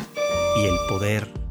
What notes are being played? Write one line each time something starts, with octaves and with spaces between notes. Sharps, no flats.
D5 D6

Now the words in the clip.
y el poder,